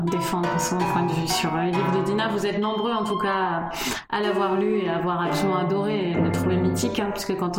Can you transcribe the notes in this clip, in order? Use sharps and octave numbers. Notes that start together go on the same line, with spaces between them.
E4
A2 A#3 B4 D5 D#5 A#5
A#2 C#3 G4 G#5 A5
G#2 A#3 F#4 F#5
E2 A2 C#3 F3 G#5
C6
F#4
D3 D#3 D4 G4 A4
G1 F2 C3 F3 C7
G3